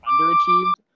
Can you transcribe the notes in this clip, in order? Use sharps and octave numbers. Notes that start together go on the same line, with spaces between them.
D6